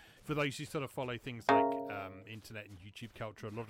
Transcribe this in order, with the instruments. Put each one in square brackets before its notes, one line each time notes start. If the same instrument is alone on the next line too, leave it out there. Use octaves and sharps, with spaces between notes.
[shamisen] C#3 [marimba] A#4 E5 A#5